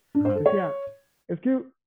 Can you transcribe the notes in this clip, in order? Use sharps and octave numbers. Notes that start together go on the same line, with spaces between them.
D4
C5
A4
C#5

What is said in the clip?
Ajá. decía, es que